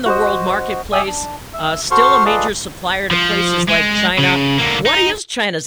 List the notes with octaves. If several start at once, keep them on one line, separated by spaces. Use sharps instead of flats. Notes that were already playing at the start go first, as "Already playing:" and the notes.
F#4 C5 D#5
G4 E5 G#5 D#6
D4
E5
F#4 A4 C5 C6 C#6 F6
F4 G#4 A4 B4 D5 D#5
F3
G#3
C#3
D3 A#3
D#4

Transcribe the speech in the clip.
the world marketplace uh, still a major supplier to places like china what is China's